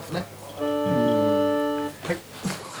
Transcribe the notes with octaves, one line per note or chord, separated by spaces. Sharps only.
D4 A4 D5